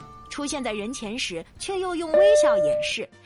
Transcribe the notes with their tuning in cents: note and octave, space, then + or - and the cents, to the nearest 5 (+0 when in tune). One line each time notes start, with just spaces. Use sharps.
D5 +30